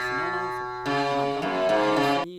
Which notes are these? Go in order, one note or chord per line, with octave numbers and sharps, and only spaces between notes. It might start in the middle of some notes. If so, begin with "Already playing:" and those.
Already playing: B2
C#3
F#2
G#2
C#3